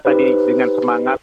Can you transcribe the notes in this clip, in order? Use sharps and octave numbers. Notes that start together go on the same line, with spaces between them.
D#4 G4 B4 C5